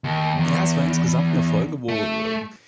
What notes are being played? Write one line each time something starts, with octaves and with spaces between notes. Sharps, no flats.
D#2
E2
A3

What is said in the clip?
Ja, es war insgesamt eine Folge, wo, äh,